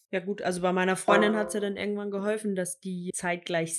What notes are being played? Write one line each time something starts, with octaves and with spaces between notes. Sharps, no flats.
E3 F3 E4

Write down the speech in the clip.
Ja gut, also bei meiner Freundin hat es ja dann irgendwann geholfen, dass die zeitgleich